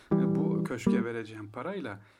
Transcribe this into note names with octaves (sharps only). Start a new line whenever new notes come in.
E3 G3
G3 A#3